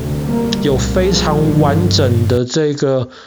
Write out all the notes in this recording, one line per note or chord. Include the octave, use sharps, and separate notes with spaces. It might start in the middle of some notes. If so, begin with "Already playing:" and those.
Already playing: D2 C3
G3 A#3
C2 A#2
F3 G#3
G1 G2 D3 F3